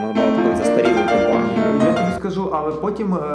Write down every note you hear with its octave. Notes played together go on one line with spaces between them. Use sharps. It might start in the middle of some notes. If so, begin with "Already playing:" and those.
Already playing: G5
A3 C4 D#4
F3
A#3 D4
F3 F5
G5
A#3 D4 F5
A#2
A3 D#4
A#2 D#5
F5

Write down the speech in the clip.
Вона була такою застарілою компанією. Я тобі скажу, але потім